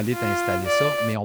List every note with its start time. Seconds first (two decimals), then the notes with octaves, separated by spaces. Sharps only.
0.14 F4
0.67 D5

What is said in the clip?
aller t'installer ça, mais on